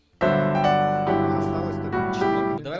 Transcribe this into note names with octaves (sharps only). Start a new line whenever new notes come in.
G1 G2 D3 F#3 C5 E5
G5
D5 F#5
G1 G2 D3 F#3 E4 G4
B1 A2 G3 F#4
E4 G4